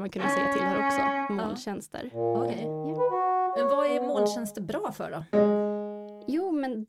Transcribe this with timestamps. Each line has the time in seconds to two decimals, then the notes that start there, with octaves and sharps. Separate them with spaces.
0.19 C#4
2.12 A#2
2.57 D#3
2.98 B4
3.11 F#4
3.55 C#5
3.86 B3
4.13 G#3
5.33 G#3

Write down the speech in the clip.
man kunna säga tillhör också molntjänster. Okej. Eh, ja. Men vad är molntjänster bra för då? Jo, men